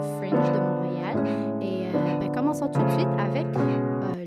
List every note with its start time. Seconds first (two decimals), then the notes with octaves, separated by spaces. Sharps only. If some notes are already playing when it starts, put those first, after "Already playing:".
Already playing: D3 G#3 D4
0.32 D3 F3 B3 D4
1.13 A2 G#3 C#4
1.94 D3 F3 B3 D4
2.75 C#3 F3 A3 C#4
3.56 B2 G#3 C#4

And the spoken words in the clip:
Fringe de Montréal. Et euh, ben, commençons tout de suite avec euh,